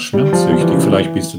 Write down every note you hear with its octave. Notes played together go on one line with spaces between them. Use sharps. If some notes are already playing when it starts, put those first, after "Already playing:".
G3
F3
F3
E3
C#3
E3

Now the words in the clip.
Schmerz süchtig, vielleicht bist du